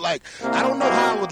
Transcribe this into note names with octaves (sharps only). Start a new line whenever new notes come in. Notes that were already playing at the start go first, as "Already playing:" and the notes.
C2 A#3
C2 B2 A#3 C4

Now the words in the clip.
Like, I don't know how I would